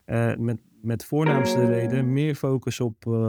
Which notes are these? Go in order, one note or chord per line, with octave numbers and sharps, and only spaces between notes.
F#3 A#3 G#4 A#4